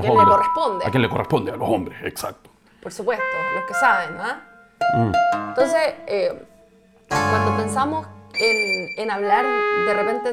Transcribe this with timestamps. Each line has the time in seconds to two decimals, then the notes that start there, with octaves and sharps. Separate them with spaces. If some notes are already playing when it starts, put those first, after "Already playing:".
0.16 B5 E6
3.19 C5
3.73 F5
4.81 F5
5.14 F5
5.32 G#2
5.60 E4
7.11 G2 D3 G#3 F4 A4 C#5 G#5
8.37 D7
9.22 G#4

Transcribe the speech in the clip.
quien le corresponde. A quien le corresponde, a los hombres, exacto. Por supuesto, los que saben, ¿ah? Entonces, eh, cuando pensamos en, en hablar de repente